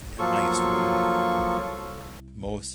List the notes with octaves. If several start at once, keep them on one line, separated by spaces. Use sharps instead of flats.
F3 F#3 A#3 F4 A4 C#6